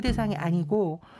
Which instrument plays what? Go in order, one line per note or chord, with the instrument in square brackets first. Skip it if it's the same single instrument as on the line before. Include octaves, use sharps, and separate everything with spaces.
[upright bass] D3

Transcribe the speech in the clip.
대상이 아니고